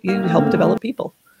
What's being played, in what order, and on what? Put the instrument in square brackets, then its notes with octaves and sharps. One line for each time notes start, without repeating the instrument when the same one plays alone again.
[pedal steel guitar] A#3 [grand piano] D#4
[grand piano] A3 [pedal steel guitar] C4
[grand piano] D3 [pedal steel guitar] A#3
[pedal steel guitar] G3 [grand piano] A3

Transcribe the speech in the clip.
You help mm. develop people.